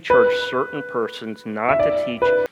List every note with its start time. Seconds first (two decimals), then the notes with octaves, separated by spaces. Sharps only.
0.10 B4
1.69 E5
1.80 D5
2.22 B4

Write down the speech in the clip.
charge certain persons not to teach